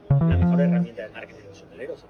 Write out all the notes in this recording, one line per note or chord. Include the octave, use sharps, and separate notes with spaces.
C#3
E3
F2
F3